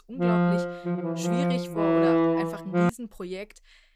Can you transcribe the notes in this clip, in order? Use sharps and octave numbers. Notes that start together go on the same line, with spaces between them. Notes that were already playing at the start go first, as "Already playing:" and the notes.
F3
F3
F3
E3
F3
E3
F3